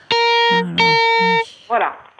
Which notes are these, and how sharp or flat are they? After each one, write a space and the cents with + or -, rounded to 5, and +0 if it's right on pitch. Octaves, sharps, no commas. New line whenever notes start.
A#4 +5
A#4 -35